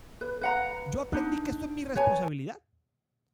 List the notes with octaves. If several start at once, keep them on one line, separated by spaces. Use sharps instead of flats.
B4
B4 F#5 A#5
D4 D#4
B4 C#5 G#5 A5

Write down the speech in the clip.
Yo aprendí que esto es mi responsabilidad.